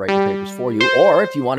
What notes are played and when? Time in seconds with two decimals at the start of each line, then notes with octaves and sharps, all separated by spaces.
0.08 G3
0.81 C5